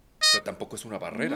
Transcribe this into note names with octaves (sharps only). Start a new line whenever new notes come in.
D#5